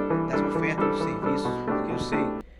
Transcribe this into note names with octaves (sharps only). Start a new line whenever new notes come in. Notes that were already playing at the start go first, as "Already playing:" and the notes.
Already playing: G3 D4 A4
E3
G3 D4 A4
E3
G3 D4 A4
E3
G3 D4 A4
B2
A3 D4 G4
B2
A3 D4 G4